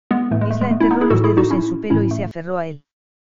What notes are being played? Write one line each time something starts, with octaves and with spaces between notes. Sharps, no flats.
G#3 B3
A2 E3 A3
G#3
A3
G#3 B3
A3
C#4 E4
B3 D#4
E4 G#4
A2 E3 F#4 A4
E4 G#4
D#4 F#4
C#4 E4
A2 E3 C#4 E4
A3